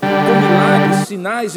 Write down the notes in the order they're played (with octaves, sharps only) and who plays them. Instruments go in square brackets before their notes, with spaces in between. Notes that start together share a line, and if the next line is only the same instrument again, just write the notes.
[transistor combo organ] D3 G3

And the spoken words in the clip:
com milagres, sinais